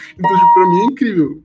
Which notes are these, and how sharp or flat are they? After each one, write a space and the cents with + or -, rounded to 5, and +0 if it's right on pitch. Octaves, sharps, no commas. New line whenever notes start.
A#5 +25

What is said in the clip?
Então, tipo, pra mim é incrível.